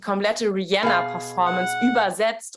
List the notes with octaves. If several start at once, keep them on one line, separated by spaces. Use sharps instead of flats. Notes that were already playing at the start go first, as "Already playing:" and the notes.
B2 G#4 F5
F#5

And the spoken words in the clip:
komplette Rihanna-Performance übersetzt